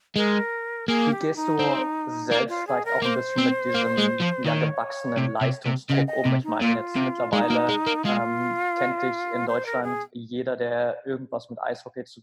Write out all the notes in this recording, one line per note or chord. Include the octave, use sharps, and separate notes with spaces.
G#3 A#4
A#3 G#4
G4
D#4
C4
A#3
F4
G#4
A#4
A#3 C5
C4
A#3
G#3
F3
D#3 C#5
C3
C3
C3
C#3 D#5
D#5
C3
D#4
A#2 F4
C3
G#3 D#4
A#3
G#3
A#3
G#3 F4
C5
A#4
G#4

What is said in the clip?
Wie gehst du selbst vielleicht auch ein bisschen mit diesem ja, gewachsenen Leistungsdruck um? Ich meine, jetzt mittlerweile ähm, kennt dich in Deutschland jeder, der irgendwas mit Eishockey zu